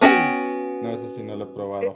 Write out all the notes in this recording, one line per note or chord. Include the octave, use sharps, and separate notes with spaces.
B3 C#4 F#4 A#4 G5